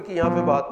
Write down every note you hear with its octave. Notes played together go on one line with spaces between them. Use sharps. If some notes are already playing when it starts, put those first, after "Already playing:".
A#2 F3 F#3 B3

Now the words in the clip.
کی یہاں پہ بات